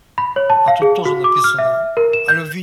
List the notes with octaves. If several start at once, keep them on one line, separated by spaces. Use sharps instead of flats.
B5
C#5
A5
F5
G#4
F#4
D6
F6
E5
A#4
E7
G6